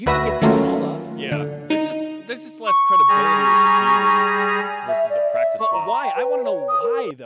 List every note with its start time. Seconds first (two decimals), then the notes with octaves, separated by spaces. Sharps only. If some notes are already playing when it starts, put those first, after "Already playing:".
0.06 D2 F#4 B4 E5 A#6
0.42 D#3 F#3 A3 A#3 C#4 F4
1.32 D3
1.70 D#4
2.66 C#6
3.08 G3 G#4 A#5
4.88 E5
5.10 D5
5.33 E5
5.60 C#6
5.73 A#5
5.86 A#5
6.04 G5
6.17 B4
6.44 C#5
6.68 D#6
6.82 A#4